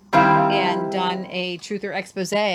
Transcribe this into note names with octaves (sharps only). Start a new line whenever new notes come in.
D#3 G3 C4 E4 F5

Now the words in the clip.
and done a truth or expose